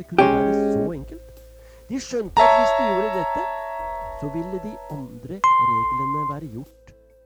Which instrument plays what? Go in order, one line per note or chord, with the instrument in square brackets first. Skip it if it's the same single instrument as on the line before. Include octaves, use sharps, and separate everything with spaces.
[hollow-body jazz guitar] G#3 C#4 G4
[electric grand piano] C#5 E5 A5 A#5
[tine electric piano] C6